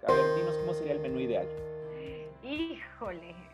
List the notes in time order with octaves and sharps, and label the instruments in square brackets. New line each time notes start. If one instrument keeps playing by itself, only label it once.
[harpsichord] D#3 [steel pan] C5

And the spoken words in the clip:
A ver, dinos cómo sería el menú ideal. Híjole,